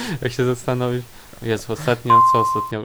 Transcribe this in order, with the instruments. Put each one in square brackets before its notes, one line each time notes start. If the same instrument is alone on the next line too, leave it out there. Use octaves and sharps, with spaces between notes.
[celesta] C6